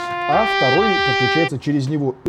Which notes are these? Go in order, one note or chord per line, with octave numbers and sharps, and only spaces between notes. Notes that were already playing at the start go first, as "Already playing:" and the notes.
Already playing: F4
G4
G4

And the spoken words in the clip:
а второй подключается через него.